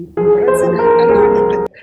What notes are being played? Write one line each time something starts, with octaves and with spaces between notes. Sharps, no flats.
F3 G#4
C5
F3
A#4
C2 G#4